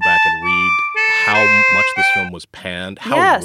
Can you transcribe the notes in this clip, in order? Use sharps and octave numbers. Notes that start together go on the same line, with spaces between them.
A5
D6
A4
C5
G5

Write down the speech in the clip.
back and read how much this film was panned, how Yes.